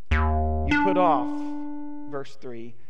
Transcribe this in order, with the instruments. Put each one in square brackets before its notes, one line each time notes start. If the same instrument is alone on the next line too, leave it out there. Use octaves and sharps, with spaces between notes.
[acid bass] D#2
D4